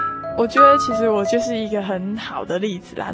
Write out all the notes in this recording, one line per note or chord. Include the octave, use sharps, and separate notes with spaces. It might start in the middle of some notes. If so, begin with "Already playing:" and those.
Already playing: E6 G#6
E5
A4 D#6 F#6
E5
E5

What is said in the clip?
我觉得其实我就是一个很好的例子啦。